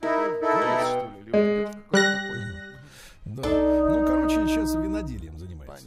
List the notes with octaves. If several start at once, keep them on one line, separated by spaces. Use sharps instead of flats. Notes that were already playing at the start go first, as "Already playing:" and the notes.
D#4 E4 A#4
D#4 E4 A4
B2
G5
G#3
G3 F#6 A#6
B1 D4 D#4 A4